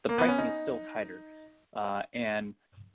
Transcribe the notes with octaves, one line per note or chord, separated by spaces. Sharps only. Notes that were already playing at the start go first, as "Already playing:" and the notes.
A#3
B3
C#4
D#4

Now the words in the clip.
The pricing is still tighter, uh, and